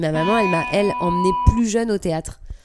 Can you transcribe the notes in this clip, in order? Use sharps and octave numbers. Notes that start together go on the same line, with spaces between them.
B3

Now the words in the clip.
Ma maman, elle m'a, elle, emmenée plus jeune au théâtre.